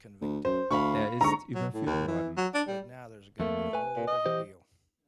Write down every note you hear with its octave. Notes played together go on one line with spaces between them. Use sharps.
D2
F#2 C5
D2 F5 B5 C#6
G#2 D3 A#5 C#6
F#3
A2
D#2
E3
F#3
D4
G3
F2 A3 A#3
B4 G#5
A#2
D#5
E3 G4 C5